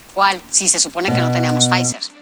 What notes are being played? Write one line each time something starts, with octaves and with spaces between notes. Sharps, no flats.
B2